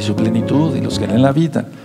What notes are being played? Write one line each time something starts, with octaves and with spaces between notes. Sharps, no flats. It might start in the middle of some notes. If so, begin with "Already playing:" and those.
Already playing: G#2 C#5
F3 C4 C5
G#2 C#5
F3 G#3 C4
G2 C#5
E5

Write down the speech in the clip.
su plenitud y los que en él habitan.